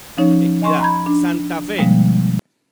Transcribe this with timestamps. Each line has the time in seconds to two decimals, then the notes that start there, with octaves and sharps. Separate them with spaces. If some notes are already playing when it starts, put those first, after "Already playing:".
0.17 F3 C#4 D#4 C#5
0.62 D#5 G#5 C6 C#6
0.80 A#5 B5 G6 G#6
1.06 D4
1.78 B2 D3 F3 G3 G#3 A#3